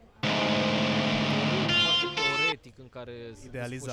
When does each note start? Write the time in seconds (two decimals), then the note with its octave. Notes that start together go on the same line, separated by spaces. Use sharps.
0.23 D2 G#2
1.69 F4
2.18 A4